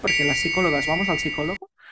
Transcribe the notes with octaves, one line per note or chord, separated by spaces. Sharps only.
B6 C#7 D7 F7